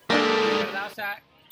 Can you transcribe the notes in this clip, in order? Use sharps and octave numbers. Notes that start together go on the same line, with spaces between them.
G3 G#3 A#3 D4 A4